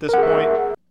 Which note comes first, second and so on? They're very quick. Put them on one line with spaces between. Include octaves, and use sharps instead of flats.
A#4 F#5 G#4 E5